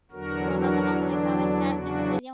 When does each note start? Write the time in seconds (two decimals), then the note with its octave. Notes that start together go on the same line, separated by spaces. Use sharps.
0.11 E2 D3 F#3 F#4 A#4
0.51 F#4 A#4
0.91 D4
1.70 E2 C#3 F#3 D4 F#4